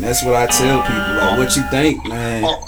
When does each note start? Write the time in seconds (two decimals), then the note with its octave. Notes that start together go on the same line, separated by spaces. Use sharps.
0.02 F5
0.49 G3 B3 G#4 D6
0.85 G3 G#3 F6
1.57 G#5